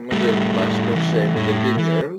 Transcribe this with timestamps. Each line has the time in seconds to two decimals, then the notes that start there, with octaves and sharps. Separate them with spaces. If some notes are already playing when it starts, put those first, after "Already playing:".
0.12 A2 G3 A3
0.54 A2
0.95 E3
1.37 A2
1.78 E3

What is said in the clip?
mıdır başka bir şey midir bilmiyorum